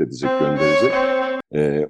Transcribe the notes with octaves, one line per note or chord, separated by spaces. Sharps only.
C4
C#5
C4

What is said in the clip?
edecek, gönderecek. E,